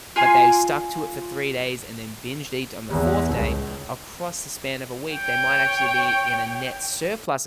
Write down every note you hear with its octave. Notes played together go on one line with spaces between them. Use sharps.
F4 G#5 C6
E2
C#2
C#5 G5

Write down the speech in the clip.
but they stuck to it for three days and then binged eat on the fourth day, across the span of a week, they might actually be in a net surplus